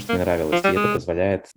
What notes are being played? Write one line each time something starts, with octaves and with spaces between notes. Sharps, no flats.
A#3
F3
G3
G#3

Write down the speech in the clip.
что мне нравилось, и это позволяет